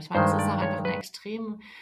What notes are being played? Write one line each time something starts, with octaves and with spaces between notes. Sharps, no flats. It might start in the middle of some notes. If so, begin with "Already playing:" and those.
G2 D#3 G#3 C5
D5
C#5
B4